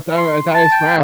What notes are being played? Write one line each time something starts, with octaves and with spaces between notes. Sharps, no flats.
C6
A5
G5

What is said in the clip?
أتع- أتعايش معاها